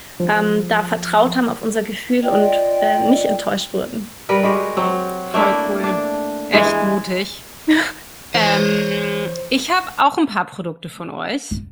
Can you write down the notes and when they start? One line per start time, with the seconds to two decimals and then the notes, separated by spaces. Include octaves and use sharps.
0.20 F3
2.23 F4 D5 D#5 G5
4.29 G3 A#4 B4
4.43 G#3 F#4 G4
4.77 F#3 C4
5.34 A3 A#3 D4 E4
5.84 D4
6.54 E3 G#3
8.34 E3 C5 C#5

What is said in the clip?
ähm, da vertraut haben auf unser Gefühl und äh, nicht enttäuscht wurden. Voll cool. Echt mutig. ähm, ich habe auch ein paar Produkte von euch.